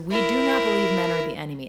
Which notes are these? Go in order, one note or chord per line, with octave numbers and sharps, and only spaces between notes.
E4 A#4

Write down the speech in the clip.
we do not believe men are the enemy